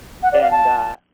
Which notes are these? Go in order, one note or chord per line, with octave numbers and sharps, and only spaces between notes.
F#5
D5
F5
A5